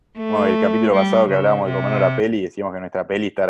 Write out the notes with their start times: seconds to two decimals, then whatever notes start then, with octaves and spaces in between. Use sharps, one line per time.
0.18 A3
0.92 G3
1.29 C#3
1.65 C3